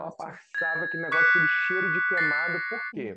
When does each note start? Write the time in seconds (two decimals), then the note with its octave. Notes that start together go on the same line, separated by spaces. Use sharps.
0.55 G#6 A6
1.12 C#6 D6 F#6 B6 C#7
2.17 A6 A#6 C7